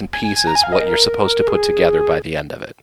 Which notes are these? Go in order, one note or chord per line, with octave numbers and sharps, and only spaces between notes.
G#5
G#5
G#5
A#5
G#5
F5
D#5
A#4
G#4